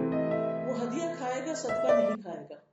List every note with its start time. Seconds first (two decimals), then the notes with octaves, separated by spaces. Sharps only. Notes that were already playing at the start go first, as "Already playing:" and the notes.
Already playing: C3 E3 A3 C4
0.12 D#5
0.31 E5
1.69 E5
1.89 D5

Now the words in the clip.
وہ ہدیہ کھائے گا، صدقہ نہیں کھائے گا۔